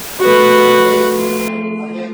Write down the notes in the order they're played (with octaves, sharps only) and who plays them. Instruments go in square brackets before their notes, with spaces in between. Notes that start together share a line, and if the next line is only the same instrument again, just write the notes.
[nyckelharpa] F#4 B4